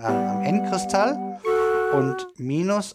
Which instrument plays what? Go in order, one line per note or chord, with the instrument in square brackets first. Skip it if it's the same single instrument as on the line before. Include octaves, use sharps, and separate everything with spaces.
[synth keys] G3 B3 [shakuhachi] F#5
[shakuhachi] F#4 [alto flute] A4 [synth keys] C#6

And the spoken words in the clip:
am N-Kristall und Minus